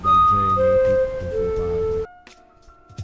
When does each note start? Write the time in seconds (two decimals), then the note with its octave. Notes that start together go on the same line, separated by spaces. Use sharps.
0.04 D#6
0.57 C5
1.32 A4